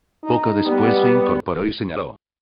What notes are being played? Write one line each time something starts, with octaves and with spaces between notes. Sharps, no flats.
D#4
G3 B3